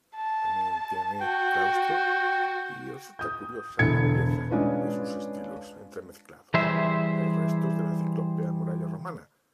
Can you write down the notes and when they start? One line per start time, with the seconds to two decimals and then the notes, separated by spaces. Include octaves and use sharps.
0.15 A5
1.20 F#4 G5
3.19 D#6 G6
3.79 E1 D3 E4 A4 G#6 C#7
4.50 G#3 C#4 D4 F4 B4
6.54 E3 G3 G#4 C5 E5